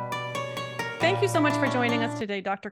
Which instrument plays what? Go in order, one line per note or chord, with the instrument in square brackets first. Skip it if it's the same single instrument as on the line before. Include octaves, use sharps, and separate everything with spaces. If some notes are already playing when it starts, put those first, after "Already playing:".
Already playing: [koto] B2 G3 B4
D5
C#5
C#5
A#4
A#2 G3
E4
D4
C#4
D4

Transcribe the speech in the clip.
Thank you so much for joining us today, Dr.